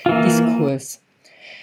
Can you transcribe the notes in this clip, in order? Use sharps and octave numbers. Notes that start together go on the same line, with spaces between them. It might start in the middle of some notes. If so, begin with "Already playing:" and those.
E3 A#3 F4